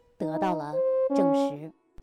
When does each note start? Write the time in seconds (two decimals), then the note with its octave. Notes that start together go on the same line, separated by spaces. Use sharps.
0.21 D#4
0.73 C5
1.10 C#4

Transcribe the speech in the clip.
得到了证实。